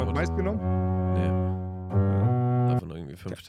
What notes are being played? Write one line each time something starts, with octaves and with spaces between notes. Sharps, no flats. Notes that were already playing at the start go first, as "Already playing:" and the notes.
Already playing: E2
F#2
G2
B2